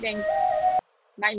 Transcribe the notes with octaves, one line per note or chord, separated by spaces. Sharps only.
D#5
G5
F#5
D#5
F#5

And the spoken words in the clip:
denkt, mijn